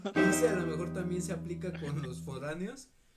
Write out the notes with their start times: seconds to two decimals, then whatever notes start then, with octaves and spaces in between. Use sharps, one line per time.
0.15 E2 D#4 G4 C5 E5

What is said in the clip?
y ese a lo mejor también se aplica con los foráneos,